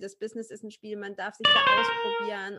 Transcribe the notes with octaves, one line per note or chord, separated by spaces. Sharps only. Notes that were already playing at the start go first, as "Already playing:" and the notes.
D5
C#5
C5
A#4
A#4